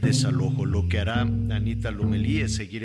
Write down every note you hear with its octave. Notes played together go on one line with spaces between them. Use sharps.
B2 D3 C4
F2
B1 G#2 A#3
D1 G#2 A3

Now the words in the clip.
desalojo. Lo que hará Anita Lomelí es seguir